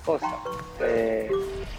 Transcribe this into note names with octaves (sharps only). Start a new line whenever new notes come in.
D#4 F5 G5 A#5 C6 C#6
B4 C#6
A4 C5 C#5 D#5 F5
G4 D6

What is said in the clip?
cosas. Eh,